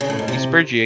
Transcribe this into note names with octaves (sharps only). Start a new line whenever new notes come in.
C#3
A2
G#2
C3